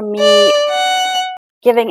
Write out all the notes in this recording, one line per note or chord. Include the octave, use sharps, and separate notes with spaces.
D5
F#5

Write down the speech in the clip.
me giving